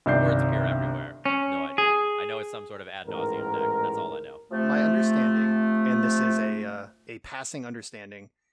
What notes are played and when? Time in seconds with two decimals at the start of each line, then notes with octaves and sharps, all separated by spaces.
0.06 G1 C2 D#3 D5 G6 C7
1.25 C#4
1.78 G#4
3.07 A1 G#2 A#4
4.51 C3 F3 A3